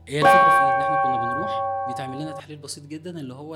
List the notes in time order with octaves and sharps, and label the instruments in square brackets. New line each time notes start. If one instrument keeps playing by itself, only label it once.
[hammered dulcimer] C#5 G5